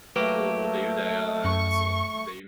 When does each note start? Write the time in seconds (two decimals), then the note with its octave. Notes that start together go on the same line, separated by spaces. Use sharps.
0.16 F#3 A3 A#3 G4 B4
1.45 F#2 C#6